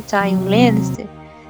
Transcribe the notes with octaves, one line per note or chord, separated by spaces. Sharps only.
F#3
C3
C4
F#3